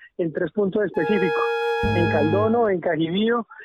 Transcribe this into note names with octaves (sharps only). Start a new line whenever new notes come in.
A#4 G#5
G#2 A3